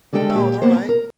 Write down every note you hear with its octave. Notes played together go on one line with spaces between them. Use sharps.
D3 G3 G#3 A4 G5
A#2 G4
A#3 B3 C5
A#5
A#4